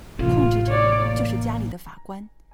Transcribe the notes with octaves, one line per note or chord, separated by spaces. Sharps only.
A1 C3 F4
C#5 D5
A#3